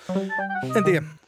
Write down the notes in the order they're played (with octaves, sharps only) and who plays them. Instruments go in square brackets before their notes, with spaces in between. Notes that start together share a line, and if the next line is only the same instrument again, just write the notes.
[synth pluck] F#3
G3
[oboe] A5
[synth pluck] G3 [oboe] G5
[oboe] G5
F#5
[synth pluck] C3
[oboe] D#5
[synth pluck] D#3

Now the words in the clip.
En tiedä.